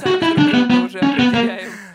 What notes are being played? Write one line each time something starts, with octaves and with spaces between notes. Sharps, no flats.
F#4
E4
D4
B3
B3
C#4
B3
A#3